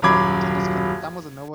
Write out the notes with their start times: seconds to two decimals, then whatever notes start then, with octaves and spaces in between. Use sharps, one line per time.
0.02 D#1 F#2 F#3 B5 D6 G#6